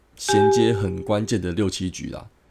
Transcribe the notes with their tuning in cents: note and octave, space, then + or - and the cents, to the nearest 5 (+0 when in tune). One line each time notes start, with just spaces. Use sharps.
G4 +0 G#5 +0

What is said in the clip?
衔接很关键的六七局啦，